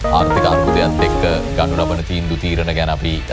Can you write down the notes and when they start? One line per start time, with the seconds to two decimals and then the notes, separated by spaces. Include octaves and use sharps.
0.04 A#3 D#5
0.20 D#3 D#5
0.30 A#4
0.36 F4 C#5
0.51 C#4 C#5
0.67 A#3 G#4
0.83 D#3
0.99 F4 G#4
1.15 C#4
1.31 A#3
1.46 C#3
1.62 C#3
1.78 D#4